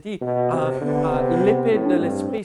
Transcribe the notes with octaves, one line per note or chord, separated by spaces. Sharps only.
B2
C3
D3 B3
C3
C3
A2 C4
D4
G2 C4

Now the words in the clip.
dit, l'épée de l'esprit,